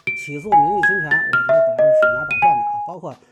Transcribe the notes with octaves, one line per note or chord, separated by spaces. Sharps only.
D7
G#5
G#6
A6
F6
E5
D#5
F6
D#7
G#5